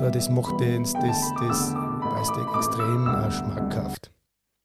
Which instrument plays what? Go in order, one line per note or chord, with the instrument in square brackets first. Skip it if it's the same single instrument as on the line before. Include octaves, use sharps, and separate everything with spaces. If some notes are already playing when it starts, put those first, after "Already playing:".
Already playing: [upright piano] E1 E2 E3 G3 B3 E5
E5
E1 E2 E3 G3 B3 B5
E2 D3 A3 G5
A5
B5
D6
E2 D3 A3 E6
D6
A1 A2 A3 B5
B5
D6
B5
A1 A2 A3 D6
E6
E1 D2 D3 G3 E6
E1 D2 D3 G3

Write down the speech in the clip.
äh, das macht das, das, das Ribeye Steak extrem äh, schmackhaft.